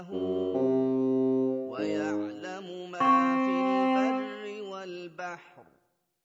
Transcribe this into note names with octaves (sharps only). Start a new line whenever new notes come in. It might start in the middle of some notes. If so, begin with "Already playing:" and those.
F#2
C3
G#2
C4 C#6